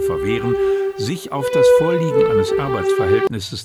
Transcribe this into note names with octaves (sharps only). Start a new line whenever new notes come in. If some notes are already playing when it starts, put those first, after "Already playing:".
Already playing: G4
B4
A4
G4